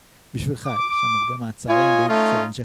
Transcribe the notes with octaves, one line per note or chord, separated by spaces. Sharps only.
D6
F4 C#5 D#5 G#5
A3 C#4 D#4 F4